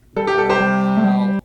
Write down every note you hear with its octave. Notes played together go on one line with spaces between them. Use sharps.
G3 A4
G4
A4
G4 C5
G3
A3
G3